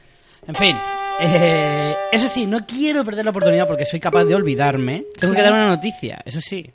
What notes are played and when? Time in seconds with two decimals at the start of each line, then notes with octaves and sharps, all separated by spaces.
0.54 G4
1.13 D5
3.42 D5
4.13 G#4
5.22 G#6
5.36 F#5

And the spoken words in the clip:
En fin. eh, eso sí, no quiero perder la oportunidad porque soy capaz de olvidarme. Tengo Sí. que dar una noticia, eso sí.